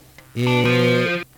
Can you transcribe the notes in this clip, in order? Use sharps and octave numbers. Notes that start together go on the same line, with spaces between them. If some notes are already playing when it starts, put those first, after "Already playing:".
D4
F3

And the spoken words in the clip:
eh,